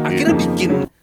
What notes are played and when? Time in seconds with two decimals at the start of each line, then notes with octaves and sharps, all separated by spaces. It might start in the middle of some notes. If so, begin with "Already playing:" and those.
Already playing: D#3 A#3 D#4 F#4
0.26 F2 C#3 F3 A#3 D#4
0.69 C#3 F#3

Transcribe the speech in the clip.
Akhirnya bikin